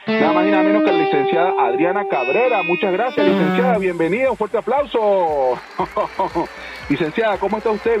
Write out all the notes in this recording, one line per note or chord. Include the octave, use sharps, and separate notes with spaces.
A3
D#4
G4
F#4
D#4
D4
D4
G3
F#3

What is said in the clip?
Nada más y nada menos que la licenciada Adriana Cabrera. Muchas gracias, licenciada. Bienvenida. Un fuerte aplauso. licenciada, ¿cómo está usted?